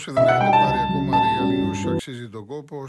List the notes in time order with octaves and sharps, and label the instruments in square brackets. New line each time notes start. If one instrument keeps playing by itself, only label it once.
[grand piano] B2 [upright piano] E5
[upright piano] F#5
[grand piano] G3 D4 [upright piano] G5
[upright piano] A5
[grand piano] C#2 [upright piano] A5
[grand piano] C#3 F#3
[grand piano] A2 [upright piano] A5
[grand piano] G3 C#4 F#4
G2
E3 B3 F#4